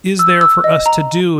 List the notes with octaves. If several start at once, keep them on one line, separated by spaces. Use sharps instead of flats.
E6
E6
D#5
A#5